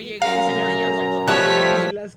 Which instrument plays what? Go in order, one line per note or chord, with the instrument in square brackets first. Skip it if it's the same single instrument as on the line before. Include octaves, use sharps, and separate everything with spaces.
[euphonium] F#2 [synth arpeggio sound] F5 [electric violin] A#5
[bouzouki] F3 G3 A3 [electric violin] C#5 B6 [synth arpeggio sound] A5 F#6